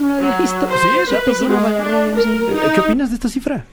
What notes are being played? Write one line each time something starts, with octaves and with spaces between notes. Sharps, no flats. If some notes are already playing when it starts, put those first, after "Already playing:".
F#3
C5
B4
G#3
D4
A#4
D#4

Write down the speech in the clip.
No lo había visto. sí, Soy datos pésima para las redes, sí. eh, ¿Qué opinas de esta cifra?